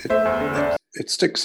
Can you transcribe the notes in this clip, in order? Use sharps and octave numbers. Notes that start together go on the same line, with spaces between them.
A3 C5 E5
E2
D3
D4